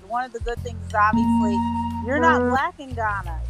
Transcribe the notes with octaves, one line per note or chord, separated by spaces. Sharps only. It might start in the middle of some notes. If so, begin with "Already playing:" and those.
A#3 A#5
B3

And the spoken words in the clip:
One of the good things is obviously you're not black in Ghana.